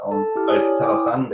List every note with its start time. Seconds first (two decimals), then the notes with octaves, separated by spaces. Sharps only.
0.11 A4 A5
0.35 E4 G4 F6
0.50 C#5 D5 G#5 D#6
0.81 E4 G5 G#5 D6